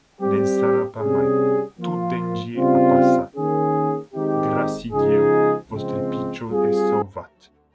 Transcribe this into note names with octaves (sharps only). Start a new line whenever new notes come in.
G3 C4 G4
C3 G3 C#4 G#4
F3 A#3 F4
C#3 G3 C4 F4
D#3 A#3 C#4 G#4
D#3 G#3 C4 D#4 G4
C#3 F3 G#3 D#4 G#4
C#3 F3 G#3 C4
G3 C4 F4 G#4